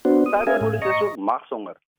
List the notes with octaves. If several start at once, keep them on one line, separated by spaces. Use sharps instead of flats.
B3 D4 F#4 C5
D#6
C#4 G#4 A#4 E5 F5 G#5
A2
D#5 A#5 C#6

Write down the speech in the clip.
Cyberbullies is ook magshonger.